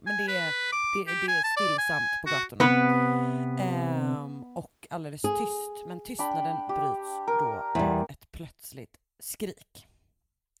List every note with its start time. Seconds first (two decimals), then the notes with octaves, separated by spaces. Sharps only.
0.07 G#5
0.28 B4
0.73 D6
1.08 G4
1.28 G#5
1.44 A5
1.57 D5
1.79 G#5
2.27 F#4
2.60 C3 B3 B4
5.24 G#4
6.19 D4 G5 B5
6.69 G4
7.27 A#4
7.75 E2 G3